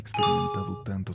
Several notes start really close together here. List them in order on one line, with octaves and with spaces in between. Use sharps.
G#5 G#4 D6